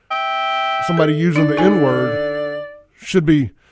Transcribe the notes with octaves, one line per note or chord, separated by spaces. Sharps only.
E5 G5
A4
D4 D#4 D5
D3 D#4 G#4 G#5